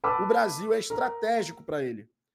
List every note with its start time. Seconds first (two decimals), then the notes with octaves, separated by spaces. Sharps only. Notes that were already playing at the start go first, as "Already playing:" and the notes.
0.04 B4 A5 B5 D6 E6
0.90 A#4